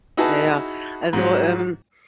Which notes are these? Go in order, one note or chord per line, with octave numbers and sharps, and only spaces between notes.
D#4 E4 F#4 G#4 B4 A5
G#2 F#3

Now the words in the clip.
Ja, ja. Also ähm,